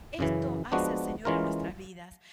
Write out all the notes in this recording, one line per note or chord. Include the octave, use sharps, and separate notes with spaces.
F#2 C#3 E3
F3 G#3 B3 D4 F#4
E3 G#3 C#4 F4 A#4